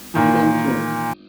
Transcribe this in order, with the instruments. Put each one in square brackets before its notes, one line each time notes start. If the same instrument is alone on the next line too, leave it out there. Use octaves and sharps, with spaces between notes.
[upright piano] A#2 D#3 E3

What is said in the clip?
control.